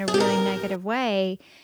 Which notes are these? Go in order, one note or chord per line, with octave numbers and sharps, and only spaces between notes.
G#4
G4
A#4